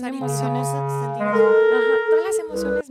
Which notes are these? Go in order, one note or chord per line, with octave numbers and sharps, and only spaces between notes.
C#3
G#3
A4 A#4
C2 B4